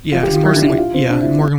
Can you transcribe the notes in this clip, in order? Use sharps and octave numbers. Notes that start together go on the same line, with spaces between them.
F4
G4
F4
E4
D4
E4
F4
C4
D4
E4